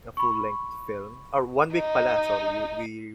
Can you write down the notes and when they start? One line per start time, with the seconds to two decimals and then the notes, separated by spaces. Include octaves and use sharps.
0.17 B5 C#6
1.74 D#4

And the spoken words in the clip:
a full-length film. Or one week pala, sorry. We, we